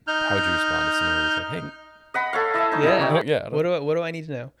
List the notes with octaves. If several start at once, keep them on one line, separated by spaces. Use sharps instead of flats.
D#4 F6 G6
D#5 F#5 B5
A4 C#5 F5
E4 D#5 E5 A5
C#4 D#4
G3 D#4 E4
C#5 G5